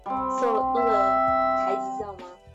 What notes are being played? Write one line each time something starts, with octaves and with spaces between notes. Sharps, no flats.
G3 C4
E5